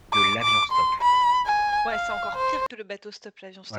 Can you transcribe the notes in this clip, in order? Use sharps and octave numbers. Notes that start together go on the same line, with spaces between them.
D6
D6
C6
B5
G#5
F5
C5